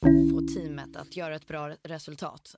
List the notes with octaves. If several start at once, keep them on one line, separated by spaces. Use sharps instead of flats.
C2 D#3 C#4 E4